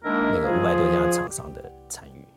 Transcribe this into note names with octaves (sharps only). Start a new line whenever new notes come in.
D#3 G#3 A#3 D4 E4 A#4
F3 F4 G#4